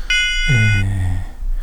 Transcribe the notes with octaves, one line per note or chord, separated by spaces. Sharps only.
F#6 C7 D#7 F#7